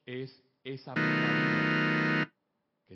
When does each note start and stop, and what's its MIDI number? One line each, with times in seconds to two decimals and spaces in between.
0.96 2.23 51
0.96 2.23 54
0.96 2.23 57
0.96 2.23 59
0.96 2.23 63
0.96 2.23 65